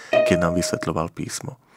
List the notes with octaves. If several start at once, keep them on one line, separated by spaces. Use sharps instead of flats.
D#5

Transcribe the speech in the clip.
keď nám vysvetľoval písmo.